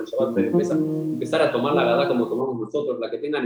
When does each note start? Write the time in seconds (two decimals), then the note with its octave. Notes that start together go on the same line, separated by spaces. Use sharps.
0.19 A#2
0.36 G2
0.53 F3
0.71 D#3
1.72 F3